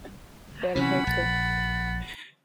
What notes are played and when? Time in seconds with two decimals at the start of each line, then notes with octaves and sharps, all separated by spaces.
0.76 C3 E3 C#4 F#5 B5
1.07 A#1 A6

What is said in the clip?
Perfecto.